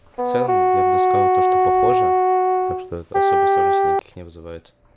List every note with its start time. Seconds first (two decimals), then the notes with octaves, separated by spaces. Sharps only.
0.18 B3
0.48 F#4
3.15 G4